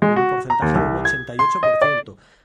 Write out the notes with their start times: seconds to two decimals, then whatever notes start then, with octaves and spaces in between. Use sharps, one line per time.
0.02 G#3
0.16 F#4
0.50 A#5
0.62 D#2
0.75 C2
1.05 G#6
1.39 C6
1.63 D#5
1.82 D5